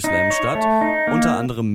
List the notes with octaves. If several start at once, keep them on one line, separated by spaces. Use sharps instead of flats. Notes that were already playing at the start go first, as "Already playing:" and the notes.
D#4
C#5
A3
D#4
A#3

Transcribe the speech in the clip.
Slam statt, unter anderem